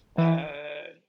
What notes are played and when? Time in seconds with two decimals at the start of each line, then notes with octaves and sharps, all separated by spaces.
0.18 E3